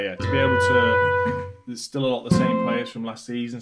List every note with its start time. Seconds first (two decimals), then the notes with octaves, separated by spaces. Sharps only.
0.19 F#2 A2 B4
2.31 F3 A3 C4 C5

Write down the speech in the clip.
yeah, To be able to, there's still a lot of the same players from last season.